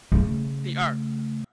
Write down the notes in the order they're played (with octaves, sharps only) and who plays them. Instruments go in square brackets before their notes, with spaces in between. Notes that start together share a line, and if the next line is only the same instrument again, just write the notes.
[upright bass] C#3 A3